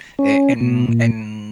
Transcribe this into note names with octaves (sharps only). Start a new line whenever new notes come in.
C#4
B2
A#2